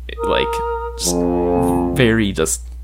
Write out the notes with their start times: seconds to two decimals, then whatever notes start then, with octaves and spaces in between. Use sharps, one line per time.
0.15 A#4 D#6
1.03 F2 G#5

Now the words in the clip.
like just very just